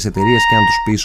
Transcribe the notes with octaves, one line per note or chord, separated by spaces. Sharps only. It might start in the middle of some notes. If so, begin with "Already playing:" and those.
A#5